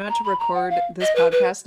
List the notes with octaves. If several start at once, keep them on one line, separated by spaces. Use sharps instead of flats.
A#5
B5
A#5
F#5
F5
D#5
B4
B4